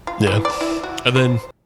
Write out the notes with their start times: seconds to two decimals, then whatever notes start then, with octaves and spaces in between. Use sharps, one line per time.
0.07 F4
0.27 E3
0.45 D5
0.61 E4
0.84 F#4
1.16 C5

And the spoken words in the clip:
yeah and then